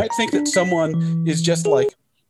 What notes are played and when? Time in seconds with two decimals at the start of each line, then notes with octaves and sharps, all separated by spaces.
0.10 A#5
0.33 D4
0.54 B6
0.94 E3
1.65 G#4